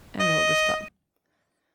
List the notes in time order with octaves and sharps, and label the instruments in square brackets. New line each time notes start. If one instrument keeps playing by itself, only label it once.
[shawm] D#5